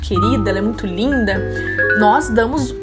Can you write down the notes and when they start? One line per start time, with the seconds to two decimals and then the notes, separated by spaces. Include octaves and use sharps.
0.16 D#6
0.23 E4 E6
0.45 G#4 C#5
0.67 D#4
0.89 G#4 C5
1.12 D#4 G#6
1.35 A4 C5
1.56 E4 G#6
1.67 A6
1.78 G#4 C5 G#6
1.90 F#6
2.01 F#4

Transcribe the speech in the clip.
querida, ela é muito linda, nós damos